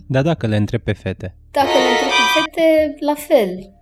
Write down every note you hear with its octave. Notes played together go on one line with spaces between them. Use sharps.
F4 F#4 A4 A#4 D#5 B6
B5 D6 D#6 G6